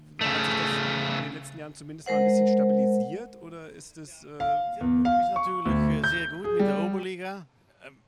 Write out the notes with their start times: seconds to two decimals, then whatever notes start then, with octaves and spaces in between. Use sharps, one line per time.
0.21 C#3 A3
2.06 G#3 A#4 C5 F#5
4.40 F5
4.81 E2
5.05 F5
5.36 C#6
5.65 D2
6.04 G6
6.44 G#4
6.59 G3